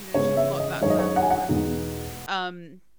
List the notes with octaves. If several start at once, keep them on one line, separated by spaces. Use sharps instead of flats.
C#3 G#3 B3 C#5
E5
D#5
F#2 D#3 G#3 C#5
D#5
C#5
F#5
G#5
F#5
E2 B2 G#3 B3 D#4